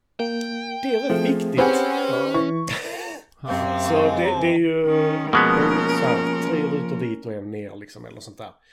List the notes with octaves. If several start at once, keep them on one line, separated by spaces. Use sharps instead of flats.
A#3 G5
F3 A3 C4 G#4
C4 C#4 G4 G#4 B4 C5 F#5
E3 C#6
F#2 C3 C4 F5
D#3 C#4
B2 F3 G#3 A#3 B3 C#4 A#4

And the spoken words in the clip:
Det är rätt viktigt. Ja. ja. Så det, det är ju en, så här, tre rutor dit och en ner liksom, eller sånt där.